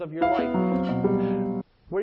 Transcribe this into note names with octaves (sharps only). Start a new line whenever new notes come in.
E4 F5
B3
F#3
C4
B2
G3